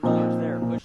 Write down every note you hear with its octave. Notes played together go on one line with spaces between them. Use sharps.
A#2 F3 C4 D#4
A#2